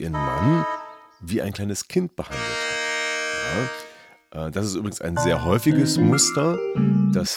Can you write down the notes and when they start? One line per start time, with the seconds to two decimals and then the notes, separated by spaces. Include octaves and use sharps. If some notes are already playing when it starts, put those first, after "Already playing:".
0.13 D#4 E4 A4 D#5
2.31 A#3 D#4
5.16 B2 D5 A5 C6 F#6
5.70 D#3 B3 C4 D#4
5.96 E3 A#3 C4 D4 F4
6.12 D6 E6 F6 C7
6.54 G4 A#4
6.75 C#3 G3 A3 A#3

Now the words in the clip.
ihren Mann wie ein kleines Kind behandelt hat. Ja, äh, das ist übrigens ein sehr häufiges Muster, dass